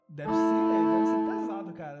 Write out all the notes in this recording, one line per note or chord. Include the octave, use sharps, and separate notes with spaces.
A3 E4